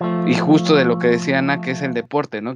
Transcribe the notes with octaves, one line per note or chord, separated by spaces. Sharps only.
F3 A3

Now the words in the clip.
y justo de lo que decía Ana, que es el deporte, ¿no?